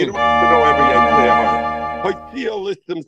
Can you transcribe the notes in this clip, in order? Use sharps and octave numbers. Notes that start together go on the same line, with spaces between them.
D#2 A#3 D5 F5 G#5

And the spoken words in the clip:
You don't need to know every Yitzhak Hara. I see a listum.